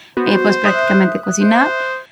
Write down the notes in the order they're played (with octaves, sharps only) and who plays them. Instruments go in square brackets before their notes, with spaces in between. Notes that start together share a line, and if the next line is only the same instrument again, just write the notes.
[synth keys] B3 F#4 [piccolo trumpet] C5
[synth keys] E5 D#6 F#6
[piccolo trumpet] C5